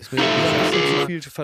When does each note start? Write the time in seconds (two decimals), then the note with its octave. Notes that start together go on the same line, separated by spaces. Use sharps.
0.18 D#4 F4 G4 A4 E5
0.72 F4 G#4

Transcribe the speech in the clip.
Ist mir wir immer ein bisschen sagen zu viel